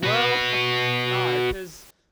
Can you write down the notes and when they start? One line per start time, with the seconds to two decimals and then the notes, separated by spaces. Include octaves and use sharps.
0.04 F#4 B4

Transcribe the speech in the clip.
Well, no, because